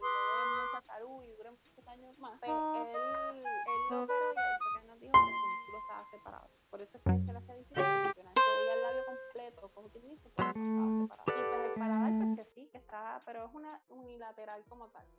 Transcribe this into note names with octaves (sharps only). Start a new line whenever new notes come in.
B4 C6 D6 D#6
D#4
D#5
G#5
C#6
B3
B4
F#5
D#6
C6
F#2 F#3
D3 F#4 G4 C#5
C5
F#3 G#3 B3 C6 E6
A3
G4 A4 B4 D5 F#5
A3